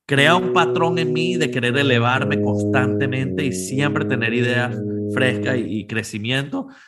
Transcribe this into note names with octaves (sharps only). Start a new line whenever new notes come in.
B2
A#2
G#2
F#2
G#2
A#2
G#2